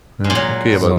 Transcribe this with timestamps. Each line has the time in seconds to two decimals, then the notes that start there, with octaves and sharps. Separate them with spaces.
0.24 G#2
0.30 A#2
0.35 F#3